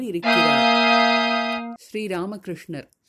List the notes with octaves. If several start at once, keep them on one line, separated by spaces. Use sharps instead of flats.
A#3 E5 F5 G#5 D#6 G6